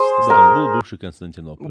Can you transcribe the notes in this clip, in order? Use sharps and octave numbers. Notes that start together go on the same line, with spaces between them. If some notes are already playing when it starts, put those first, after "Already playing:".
Already playing: G#4 C5
A#4